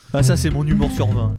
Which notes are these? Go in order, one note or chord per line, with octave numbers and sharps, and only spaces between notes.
C3
E2
F4
G#3
C4
G#2
G#1